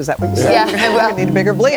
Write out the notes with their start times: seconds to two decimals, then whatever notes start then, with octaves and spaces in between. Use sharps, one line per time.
0.19 G2 F5
0.39 D#4 E4 F#4 G#4 F5
0.83 G4 B4 C5 E5 A#5
1.17 C#3 G3 D#4